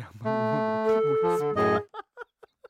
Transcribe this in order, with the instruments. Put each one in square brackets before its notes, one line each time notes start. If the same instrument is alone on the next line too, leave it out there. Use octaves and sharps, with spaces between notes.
[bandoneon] A3
[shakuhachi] A4
[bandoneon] F3
D3
[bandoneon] F#2 A2 D#5 [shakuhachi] G#4